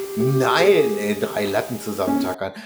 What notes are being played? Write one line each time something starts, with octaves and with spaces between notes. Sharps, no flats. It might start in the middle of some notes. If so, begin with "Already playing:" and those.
Already playing: G4
G4
G#4
C#4